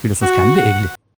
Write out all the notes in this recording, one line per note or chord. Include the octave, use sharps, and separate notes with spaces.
F#4
F#5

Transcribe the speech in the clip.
Biliyorsunuz kendi de evli